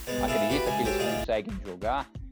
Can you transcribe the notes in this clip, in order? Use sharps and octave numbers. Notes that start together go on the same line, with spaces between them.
G2 G#3 B3 C5
D4 E4 G#4 A4 F5
F#4 G4 B4 F#5 B5 D6
G#2 C#3 G#5
F#4 G4 A4 C5 C#5 G5
A2 D3 D4 F4 G#4 D#5